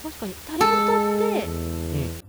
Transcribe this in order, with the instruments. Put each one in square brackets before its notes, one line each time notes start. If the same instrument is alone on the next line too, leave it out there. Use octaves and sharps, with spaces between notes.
[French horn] G#3 [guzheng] A4
[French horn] E2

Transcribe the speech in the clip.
確かに、タレントって、うん。